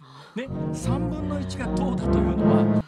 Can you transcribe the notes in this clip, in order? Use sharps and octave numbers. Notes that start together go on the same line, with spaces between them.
F#1 D#3
B1 A#2 F3
F#2
A#1 D#3 F#3
C#2 G2 C3 F3 A3
A2 D#3 F3 G#3 A3